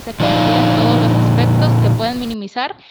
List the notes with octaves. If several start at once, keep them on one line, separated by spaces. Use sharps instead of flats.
A#2 D3 F3 D#4 D5 F5